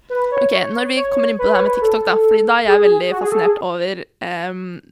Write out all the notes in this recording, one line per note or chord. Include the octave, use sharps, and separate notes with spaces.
B4
C#5
C#5
C#5
B4
C#5
B4
A4
G#4
F#4
G#4
A4
G#4